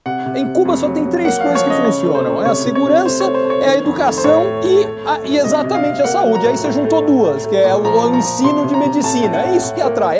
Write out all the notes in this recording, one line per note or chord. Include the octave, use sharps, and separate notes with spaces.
C3 F#5
C3
C3
F2
F#3
F#3
A#3 F#5
F5
F3
C#5
C#3 D#5
C#3 C#5
A3
C5
C#3
C3 C#5
C3
C#5
C3
A3 C5
A3 C#5
C5
A3 C#5
D#3
F2
A3
C5
A2 C#5
A3
A3
A3
A3
F#2
C3 D#5
C3
F5
C3
A#3 F#5
F#3
A#5
A2
A2
A3
A2
A3
A3
A#2
F3 A#5
F3
A#5
F3
C3 C6
C3
A#5
C3
A2 A5
A2
F#5
A2
A2
A#3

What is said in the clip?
Em Cuba só tem três coisas que funcionam: é a segurança, é a educação e, a, e exatamente a saúde. Aí você juntou duas, que é o, o ensino de medicina. É isso que atrai.